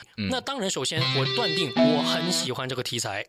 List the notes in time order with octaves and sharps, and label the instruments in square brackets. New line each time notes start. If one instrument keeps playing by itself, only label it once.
[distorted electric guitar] C3 C6
G4
[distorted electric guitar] E3 [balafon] B3 E5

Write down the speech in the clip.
嗯、那当然，首先我断定我很喜欢这个题材。